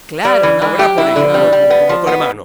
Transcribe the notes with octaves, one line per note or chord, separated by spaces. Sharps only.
G3
E3
E3
G4
E4
D3
G3
G3
B3
F3
B3